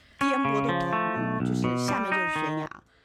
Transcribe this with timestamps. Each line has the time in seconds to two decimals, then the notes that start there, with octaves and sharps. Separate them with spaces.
0.21 C#4
0.45 C#3
0.69 F3
0.93 A3
1.16 B1
1.40 B1
1.64 B2
1.88 G3
2.12 D#4
2.36 D#3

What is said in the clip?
颠簸的土路，就是下面就是悬崖，